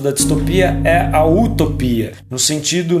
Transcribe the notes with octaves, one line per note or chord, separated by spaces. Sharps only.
G1 G2 D#3 C#4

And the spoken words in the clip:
da distopia é a utopia, no sentido